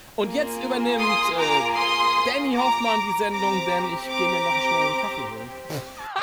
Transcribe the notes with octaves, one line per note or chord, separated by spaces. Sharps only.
A#3 F4 G#4
C6 D#6
A#5 D6
C6 D#6
A#5 D6
C4 G4 A#5 D6
A#5 D6